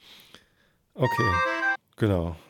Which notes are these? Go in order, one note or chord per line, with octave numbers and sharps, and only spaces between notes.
A#5
D6
C5
E4
G5